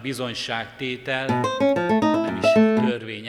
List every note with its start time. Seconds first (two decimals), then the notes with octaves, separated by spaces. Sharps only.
1.29 B2
1.44 C5
1.60 C#4
1.76 F3
1.89 A3
2.02 D#4
2.14 E4
2.27 F#2
2.44 E5
2.56 A3
2.77 B2